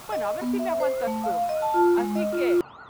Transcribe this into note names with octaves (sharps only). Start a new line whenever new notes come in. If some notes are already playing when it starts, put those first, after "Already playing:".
D#5
B3
E5
C5
A3
F5
D#5
A5
F4
G#3
D#5
F4